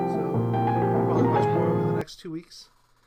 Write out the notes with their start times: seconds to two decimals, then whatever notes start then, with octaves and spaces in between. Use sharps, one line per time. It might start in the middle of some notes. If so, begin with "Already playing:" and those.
Already playing: C2 F3 G4 G5
0.14 C2
0.34 A#2
0.54 C2 G5
0.67 G#5
0.74 F3
0.82 G4 G5
0.94 C2
1.15 A#2
1.25 A#5
1.35 G#1 G#4 G#5
1.55 F3
1.75 G#1